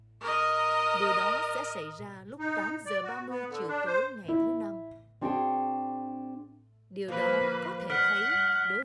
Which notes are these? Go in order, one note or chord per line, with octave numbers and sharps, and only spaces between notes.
A#4 D#5
D#4
D5
F#4
B3
D3
D4
C5
E4
C4 D4 F#4 G#4 C#5 G5
F3 A#3 B4
G3 F#5 F6 B6 D7